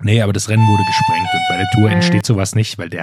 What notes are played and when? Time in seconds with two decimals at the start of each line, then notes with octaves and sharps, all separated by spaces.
0.57 A5
1.27 F#5
1.85 F3